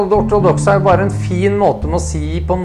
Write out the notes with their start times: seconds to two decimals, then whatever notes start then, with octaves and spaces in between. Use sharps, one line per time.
0.15 F1 A3
0.40 D3
0.92 G#2
1.82 D#2